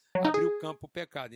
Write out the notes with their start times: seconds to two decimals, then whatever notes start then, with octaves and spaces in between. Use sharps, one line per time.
0.15 F#3
0.25 D#4
0.34 G#4